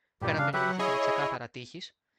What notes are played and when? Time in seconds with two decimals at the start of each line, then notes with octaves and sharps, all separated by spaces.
0.22 G2 A#2 G3 G4
0.38 C#3 D4 F5
0.54 F#3 G4 B4 E5 F#5
0.79 E4 G#4 C#5 D#5